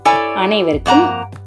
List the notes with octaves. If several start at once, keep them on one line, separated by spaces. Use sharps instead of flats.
E4 A4 C#5 D5 G#5
F2 A#3 F#5 A#5